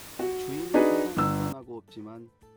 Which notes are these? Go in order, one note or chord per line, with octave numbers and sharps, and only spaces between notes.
F#4
D4 D#4 F#4 G#4 B4
G1 E6